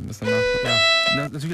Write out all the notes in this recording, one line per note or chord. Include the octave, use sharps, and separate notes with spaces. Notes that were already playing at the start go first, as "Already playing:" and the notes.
B4
E5